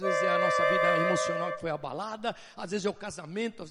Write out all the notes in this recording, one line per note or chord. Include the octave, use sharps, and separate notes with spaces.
C5 D5 D#5 D6